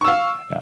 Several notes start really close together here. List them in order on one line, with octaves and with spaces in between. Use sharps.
C#6 E6 F5